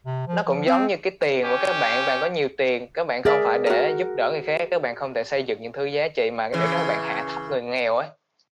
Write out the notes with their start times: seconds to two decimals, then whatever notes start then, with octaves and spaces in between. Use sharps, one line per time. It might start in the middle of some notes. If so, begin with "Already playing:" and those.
0.06 C3
0.27 F3
0.45 F3
0.67 C4
1.43 C#4 G4
3.25 G#4 A#4 D5 E5
3.66 F#4 A#4
6.53 C#3 E3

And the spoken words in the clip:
nó cũng giống như cái tiền của các bạn bạn có nhiều tiền, các bạn không phải để giúp đỡ người khác, các bạn không thể xây dựng những thứ giá trị mà để các bạn hạ thấp người nghèo ấy.